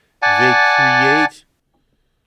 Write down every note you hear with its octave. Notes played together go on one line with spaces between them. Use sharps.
D5 F#5 G#5 A5